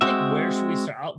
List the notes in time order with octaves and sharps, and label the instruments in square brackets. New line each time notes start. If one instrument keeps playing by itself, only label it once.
[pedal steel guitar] G#3 C4 F#4 E5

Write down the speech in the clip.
to think where should we start? I'll,